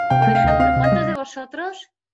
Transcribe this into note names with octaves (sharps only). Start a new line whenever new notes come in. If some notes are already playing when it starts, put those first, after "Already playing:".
Already playing: F5
C3 G5
A3 G5
F5
D2 D#5
C4 F5
C3
D#5
G3